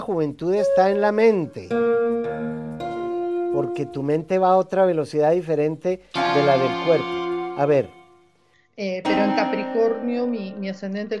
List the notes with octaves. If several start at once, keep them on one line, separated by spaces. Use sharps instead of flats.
C#5
A#3
D#2
F4
F3 C#4 F4 F5 F#5 C6 D6
C4 D4 D#4